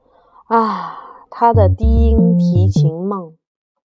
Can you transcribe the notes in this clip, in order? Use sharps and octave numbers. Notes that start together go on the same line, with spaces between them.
F#2
C2
C#2
F3
G2
D3